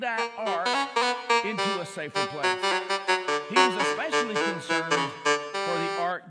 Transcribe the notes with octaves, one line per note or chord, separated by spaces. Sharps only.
A#3
G3
B3
C#4
A#3
B3
A#3
G3
G3
F#3
G3
F#3
G3
F#3
D3
F#3
C#3
D3
D3
D3
E3
E3
D3
C#3
D3
G3